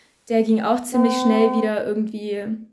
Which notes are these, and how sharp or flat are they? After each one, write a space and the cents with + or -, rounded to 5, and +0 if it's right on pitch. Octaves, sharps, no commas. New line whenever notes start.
C4 -45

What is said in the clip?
der ging auch ziemlich schnell wieder irgendwie